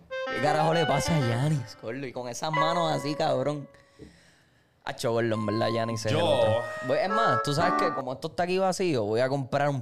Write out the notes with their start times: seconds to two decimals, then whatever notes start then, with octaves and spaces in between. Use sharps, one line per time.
0.12 C5
0.27 C4
0.46 G4
0.59 G#5
0.73 F#5
0.90 C5
1.05 D4
1.21 C4
2.54 C#5 B5
5.35 C6
6.31 D#5
7.09 A4 C#5
7.60 A3 D4 F#4 G4